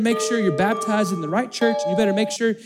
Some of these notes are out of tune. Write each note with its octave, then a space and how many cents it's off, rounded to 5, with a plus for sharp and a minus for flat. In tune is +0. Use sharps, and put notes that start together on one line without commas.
A4 +0 D#5 +0 D#6 -35
G#4 -45 D6 +0
D5 +5 G#5 +10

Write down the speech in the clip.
make sure you're baptized in the right church, and you better make sure